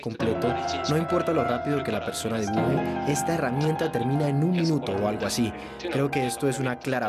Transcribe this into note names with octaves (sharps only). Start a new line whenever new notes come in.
F1 E2 C#3 F3 C#5
E5
F5
G5
F5
E5
E5
F5
G5
E2 C3 F3 G#3 F5
G#5
G5
G5
G#5
G5
G#5
G5
F5
C2 A#2 G#3 G#5
G5